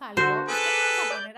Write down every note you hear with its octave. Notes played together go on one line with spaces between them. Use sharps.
D3 F#4 C5
G#4 A4 B4 D6 F#6
D5 G6